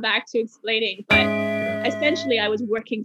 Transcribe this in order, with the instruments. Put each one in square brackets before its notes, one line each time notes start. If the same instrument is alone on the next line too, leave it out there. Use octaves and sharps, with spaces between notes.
[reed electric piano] G#2 C#4 D#6 [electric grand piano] G#3 [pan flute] E5 [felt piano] D7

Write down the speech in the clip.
back to explaining. But yeah. essentially I was working